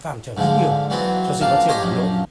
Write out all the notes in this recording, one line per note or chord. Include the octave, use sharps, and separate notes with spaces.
G#2 D3 F3 G#3
E3 F#3 B3 C4 F#4
A1 F3 D4 A#4 F5 A5
G4 C5 C#5 D#5 G#5 A#5
A#1 F#2 F3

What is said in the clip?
cản trở rất nhiều cho sự phát triển của Hà Nội.